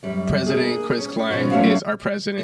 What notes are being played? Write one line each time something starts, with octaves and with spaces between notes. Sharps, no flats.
F#2 G3
A#3 D4 G#4
C#4
B2 F3 C#4 F#4
F#3 A3 C#4 F4 F#4 F5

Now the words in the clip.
President Chris Klein is our president.